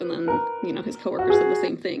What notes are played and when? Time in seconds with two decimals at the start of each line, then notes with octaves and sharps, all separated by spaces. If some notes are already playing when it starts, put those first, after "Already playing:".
Already playing: B4
0.28 A#4
1.19 F#4
1.30 G#4